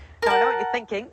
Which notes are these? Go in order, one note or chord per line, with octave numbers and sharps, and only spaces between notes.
A#4 F#5 A5